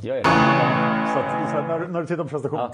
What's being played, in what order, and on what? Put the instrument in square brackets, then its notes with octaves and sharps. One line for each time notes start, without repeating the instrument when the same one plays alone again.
[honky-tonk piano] A1 C#3 E3 C#6 F#6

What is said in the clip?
gör jag det? Ja, så, att, så här, när, när du tittar på presentationen, Ja.